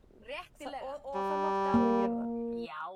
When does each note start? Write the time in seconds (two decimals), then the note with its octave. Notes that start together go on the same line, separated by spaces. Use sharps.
1.14 G3
1.74 A#3